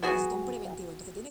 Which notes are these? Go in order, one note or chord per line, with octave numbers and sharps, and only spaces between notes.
B3 F#4 G#4